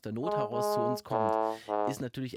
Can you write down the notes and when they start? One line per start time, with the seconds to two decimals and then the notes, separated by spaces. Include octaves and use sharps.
0.24 G#3
0.53 G#3
1.11 A2
1.68 G#2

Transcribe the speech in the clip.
der Not heraus zu uns kommt, ist natürlich